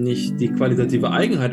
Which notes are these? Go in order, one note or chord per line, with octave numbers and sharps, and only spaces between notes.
G3 B3 D4
D3
G3 B3 D4
F3
G#3 C4 E4
F3
G#3 C4 E4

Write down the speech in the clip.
nicht die qualitative Eigenheit